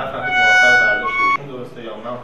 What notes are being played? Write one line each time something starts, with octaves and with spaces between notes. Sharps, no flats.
F#5
C#6